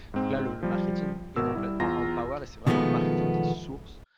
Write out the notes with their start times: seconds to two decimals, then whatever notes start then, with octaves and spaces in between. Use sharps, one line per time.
0.14 G#2 C4
0.63 F3 G3
1.36 G#1 B2 A#4 E6
1.55 G3 E4
1.80 E2 F4 A#5 A#6
2.67 B2 D#3 F3 G#3 A3 B3